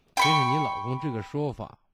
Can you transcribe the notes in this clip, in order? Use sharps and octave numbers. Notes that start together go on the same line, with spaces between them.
G5 B5 C#6